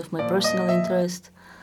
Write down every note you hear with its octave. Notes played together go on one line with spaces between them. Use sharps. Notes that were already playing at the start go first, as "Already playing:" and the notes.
A#2 F3 D5
D#5
E5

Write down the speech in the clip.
of my personal interest.